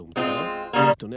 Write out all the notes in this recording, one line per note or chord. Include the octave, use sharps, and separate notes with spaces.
G#3 C4 F4
C#3 G3 A#3